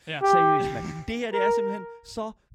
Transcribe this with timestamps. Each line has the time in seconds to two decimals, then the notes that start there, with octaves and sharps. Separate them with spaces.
0.22 G4
1.33 A#4